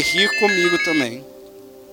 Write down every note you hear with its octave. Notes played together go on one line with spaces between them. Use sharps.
C7
A6
E7
G#6
D#6
C#7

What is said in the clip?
rir comigo também.